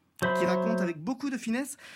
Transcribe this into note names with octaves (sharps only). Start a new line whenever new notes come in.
F#3 C5 E5 B5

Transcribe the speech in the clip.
qui raconte avec beaucoup de finesse